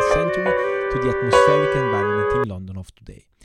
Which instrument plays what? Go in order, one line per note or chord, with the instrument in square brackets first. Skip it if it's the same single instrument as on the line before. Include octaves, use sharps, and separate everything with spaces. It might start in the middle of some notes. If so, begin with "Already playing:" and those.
Already playing: [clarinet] G#4 [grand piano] C5 D5
[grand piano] C5 D5
[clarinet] F4
F#4
[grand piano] B4 C#5
[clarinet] F#4
G4
[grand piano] B4 C#5
[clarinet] G#4